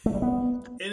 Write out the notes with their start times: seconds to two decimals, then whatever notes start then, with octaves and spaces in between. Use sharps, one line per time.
0.06 A3
0.14 G3
0.22 B3